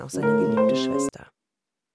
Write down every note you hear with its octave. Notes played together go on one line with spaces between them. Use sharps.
F#2
A2 A#4
F#2
A2
C5
C3
C#3